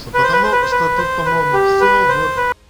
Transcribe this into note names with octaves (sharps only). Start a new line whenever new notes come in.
B4
C5
B4
C5
B4
C5
B4
C5
B4
G4
B4
C5
B4